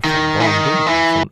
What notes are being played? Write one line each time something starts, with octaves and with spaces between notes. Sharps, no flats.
D#3
E3
D#3
E3